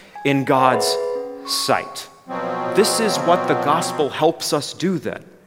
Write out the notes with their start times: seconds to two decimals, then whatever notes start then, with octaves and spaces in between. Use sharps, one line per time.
0.16 G#5
0.54 A#4 C5 C#5 E5 F#5 C6
0.72 G#4 B4 B5 C6 A6
1.15 C#4
1.45 C6 C#6
2.28 B2 F3 F#3 C4